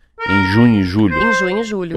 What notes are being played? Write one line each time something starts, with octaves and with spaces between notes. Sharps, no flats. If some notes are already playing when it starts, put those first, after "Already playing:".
A#4
C5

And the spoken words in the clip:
em junho e julho. Em junho e julho.